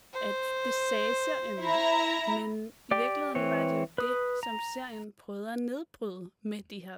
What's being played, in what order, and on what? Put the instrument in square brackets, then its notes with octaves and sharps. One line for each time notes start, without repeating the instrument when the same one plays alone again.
[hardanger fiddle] C5
[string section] E4 A#5
[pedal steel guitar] G4 D5
E3 C4 C#5
B4 D#6
A#5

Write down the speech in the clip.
At det sagde serien jo. Men i virkeligheden var det jo det, som serien prøvede at nedbryde med de her